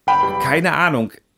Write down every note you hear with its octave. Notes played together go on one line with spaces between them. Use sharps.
F#1 G5 B5
G3